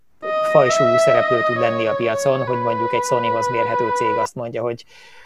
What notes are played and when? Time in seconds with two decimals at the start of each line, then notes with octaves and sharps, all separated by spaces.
0.25 D#5
0.70 E5
1.15 D#5
1.58 C#5
2.03 C#5
2.48 B4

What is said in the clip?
fajsúlyú szereplő tud lenni a piacon, hogy mondjuk egy Sonyhoz mérhető cég azt mondja, hogy,